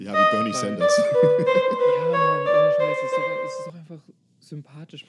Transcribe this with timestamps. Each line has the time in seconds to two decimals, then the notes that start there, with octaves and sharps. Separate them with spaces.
0.14 D#5
0.80 D5
1.14 B4
1.47 C5
1.80 B4
2.13 C#5
2.46 D5
2.80 C5
3.12 C5